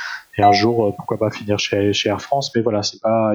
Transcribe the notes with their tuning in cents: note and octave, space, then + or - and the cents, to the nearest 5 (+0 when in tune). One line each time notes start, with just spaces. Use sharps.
F5 +45